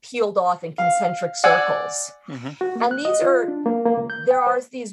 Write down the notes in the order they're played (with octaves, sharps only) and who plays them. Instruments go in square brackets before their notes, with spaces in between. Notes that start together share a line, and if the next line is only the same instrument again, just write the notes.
[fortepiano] F5
D5 F#5 G#5 D6 E6
[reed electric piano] F#4
A#3
F#6
D#5
F4
D4
A#3
A#3
C#2
G6
G5
C5